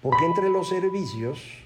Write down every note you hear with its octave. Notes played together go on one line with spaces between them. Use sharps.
B5